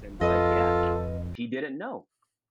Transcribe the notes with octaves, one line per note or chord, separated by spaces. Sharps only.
F2 F4 A4 B4 D#5